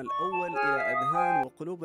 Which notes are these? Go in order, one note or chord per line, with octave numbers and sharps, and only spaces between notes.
D5 C#6
A5
G#4 C#5 G#5 F6
E5 F5
D#6
C5 G5 G#5